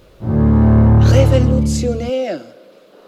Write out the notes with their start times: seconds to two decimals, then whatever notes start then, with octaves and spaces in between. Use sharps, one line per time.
0.22 D2 A2